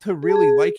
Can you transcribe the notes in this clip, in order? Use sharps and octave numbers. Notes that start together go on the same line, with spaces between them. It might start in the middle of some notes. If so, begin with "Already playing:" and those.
G#4
A5
G#4